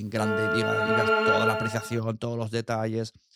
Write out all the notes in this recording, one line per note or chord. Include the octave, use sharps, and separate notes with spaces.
A3 F6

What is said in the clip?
en grande y, digas, y veas toda la apreciación, todos los detalles.